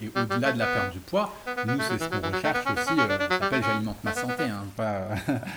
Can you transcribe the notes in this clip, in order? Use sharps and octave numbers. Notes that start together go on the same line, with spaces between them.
G3
G3
A3
B3
B3
B3
B3
A3
F#3
E3
F#3
E3
F#3
A3
B3
C#4
B3
C#4
C#4
D4
D4
F#3
G3
A3
C#4
A3
B3
B3
B3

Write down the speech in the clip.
Et au-delà de la perte du poids, nous, c'est ce qu'on recherche aussi. Euh, on s'appelle J'alimente ma santé, hein, pas.